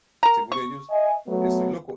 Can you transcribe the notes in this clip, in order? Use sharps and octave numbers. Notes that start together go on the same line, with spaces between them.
A#4 A#5
C#6
D#5 E5 G#5
F#3 A3 B3